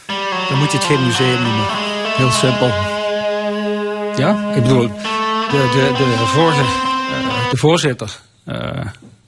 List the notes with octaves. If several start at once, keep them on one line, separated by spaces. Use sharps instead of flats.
G3
F#3
G3
F3
F#3
G3
A3
G#3
A3
G#3
A3
B3
C4
C4
B3
C4
C4
B3